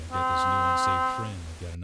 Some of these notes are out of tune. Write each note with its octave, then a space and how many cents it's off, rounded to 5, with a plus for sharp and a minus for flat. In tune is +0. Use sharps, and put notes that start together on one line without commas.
C4 -25